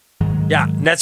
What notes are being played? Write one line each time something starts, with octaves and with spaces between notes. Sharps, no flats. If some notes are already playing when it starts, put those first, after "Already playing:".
G#2 D#3 F#3 G#3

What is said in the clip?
ja, net